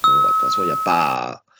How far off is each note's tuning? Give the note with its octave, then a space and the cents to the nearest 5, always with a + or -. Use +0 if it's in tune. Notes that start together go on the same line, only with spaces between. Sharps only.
E6 -40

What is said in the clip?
Bon, de toute façon, il n'y a pas.